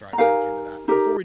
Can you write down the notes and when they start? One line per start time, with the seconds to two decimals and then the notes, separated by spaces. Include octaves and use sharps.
0.13 A#5
0.18 D#4 G4 A#4 F5 G#5
0.88 D#4 G4 A#4